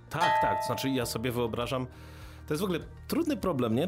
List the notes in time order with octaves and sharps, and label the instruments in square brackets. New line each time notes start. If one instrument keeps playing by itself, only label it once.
[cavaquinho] D#5 E5 G#5 A5